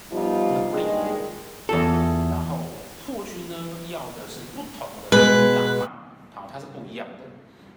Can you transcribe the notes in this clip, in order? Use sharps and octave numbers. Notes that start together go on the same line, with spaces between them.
F3 G3 B3 D#4 F4
G2 A#2 D#3 G#3
E2 F4 A4
B2 G#3 B4